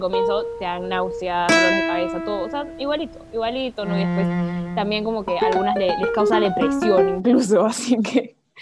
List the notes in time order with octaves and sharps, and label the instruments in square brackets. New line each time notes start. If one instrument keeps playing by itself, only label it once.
[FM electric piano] A#4
[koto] E4 E5
[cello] F3
[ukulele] B5
A4
F#5
D5
G#5
A#4
G#4
F4
F#5
C#4
F4
G4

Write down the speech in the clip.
comienzo te dan náuseas, dolores de cabeza, todo, o sea, igualito, igualito, ¿no? Y después también como que a algunas les causa depresión incluso, así que...